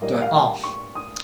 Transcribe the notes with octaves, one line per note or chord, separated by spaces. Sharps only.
A#2 G3 A#3 D#5
F5
G5
C#6
D#6